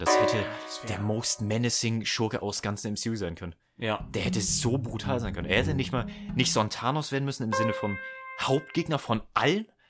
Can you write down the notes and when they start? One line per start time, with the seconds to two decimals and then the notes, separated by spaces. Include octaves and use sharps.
0.06 D#4 F#4 C#5 D5 B5 C6
4.00 C3
4.25 F#3
4.47 D3
4.64 G#2
4.88 C#3
5.04 G2
5.24 G2
5.41 C#2
5.57 F#2
5.70 F3
5.98 G#3
6.29 E3
7.52 C5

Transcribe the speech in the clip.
Das hätte Ja, das der most menacing Schurke aus ganzen MCU sein können. Ja. Der hätte so brutal sein können. Er hätte nicht mal, nicht so ein Thanos werden müssen im Sinne von Hauptgegner von allen,